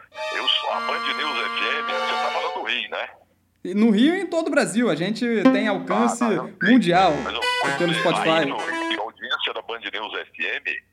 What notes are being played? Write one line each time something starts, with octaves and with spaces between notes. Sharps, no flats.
D#5 A5 D6
A#3 C6
A4 C5 F#5
C4
D2
B4
C#3
G4
C5
G#3
E3
E4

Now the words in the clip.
Eu, a Band News FM, você está falando do Rio, né? No Rio e em todo o Brasil, a gente tem alcance ah, não, mundial eu, pelo Spotify. Aí no Rio, a audiência da Band News FM